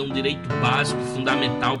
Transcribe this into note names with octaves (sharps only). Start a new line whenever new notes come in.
F2
D3 A3
B2
B3 D4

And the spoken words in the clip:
um direito básico e fundamental